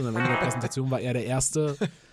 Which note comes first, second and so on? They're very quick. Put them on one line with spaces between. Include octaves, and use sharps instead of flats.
F3 F#4 C4 D#4 E3